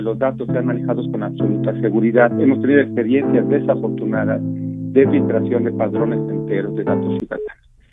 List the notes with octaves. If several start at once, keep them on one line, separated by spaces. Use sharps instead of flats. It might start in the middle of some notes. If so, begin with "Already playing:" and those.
Already playing: C2 C3 A3
C3 E3 C4 E4
C3 A3 E4
A2 A3 E4
C3 A3 C4 E4 G4
A2 E3 C4
A2 G3 C4 E4 A4
D3 A3 E4 A4
A2 G3 C4 A4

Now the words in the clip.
los datos sean manejados con absoluta seguridad. Hemos tenido experiencias desafortunadas de filtración de padrones enteros de datos ciudadanos.